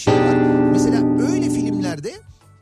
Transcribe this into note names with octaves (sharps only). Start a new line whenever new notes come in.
F2 B2 D4 D#4 G4 G#4